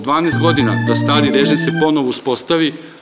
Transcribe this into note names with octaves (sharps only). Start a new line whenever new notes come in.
A5
A#2 G5
A#2 A5
D4 A#5
A3 C6
E3 A5
G5